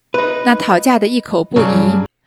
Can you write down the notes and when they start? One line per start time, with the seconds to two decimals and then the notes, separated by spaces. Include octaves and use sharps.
0.14 D#4 B4
1.56 G2 C#3 F#3 D5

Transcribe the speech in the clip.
那讨价的一口不疑，